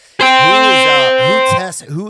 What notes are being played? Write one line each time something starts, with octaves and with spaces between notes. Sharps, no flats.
C5 G5